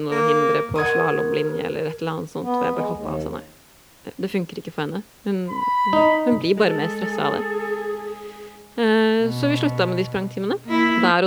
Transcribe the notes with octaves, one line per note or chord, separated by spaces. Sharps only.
A#3
A#4 F#5 C6 C#6 D#6 G#6
B3
G#3
D#2
B5
D#4
G#3 G#4 A4
B2
A#3 E4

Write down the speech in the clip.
noe hindre på slalåmlinje eller et eller annet sånt, hvor jeg bare hoppa av og sa nei. Det funker ikke for henne. Hun, hun blir bare mer stressa av det. Eh, så vi slutta med de sprangtimene. Der